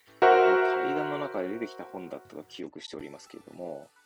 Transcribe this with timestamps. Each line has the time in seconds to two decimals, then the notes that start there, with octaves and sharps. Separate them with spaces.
0.22 F#4 A#4 C5 E5 F#5 C#6